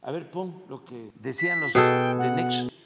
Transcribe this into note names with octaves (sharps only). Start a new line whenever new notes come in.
B6
B2 G#4 A4 G5
F#5